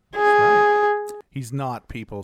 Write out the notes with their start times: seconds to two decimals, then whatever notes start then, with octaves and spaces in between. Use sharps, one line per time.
0.16 G#4